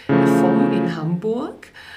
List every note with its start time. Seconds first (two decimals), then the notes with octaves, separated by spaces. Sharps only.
0.09 C#3 E3 F3 A3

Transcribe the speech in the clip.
äh, vom in Hamburg.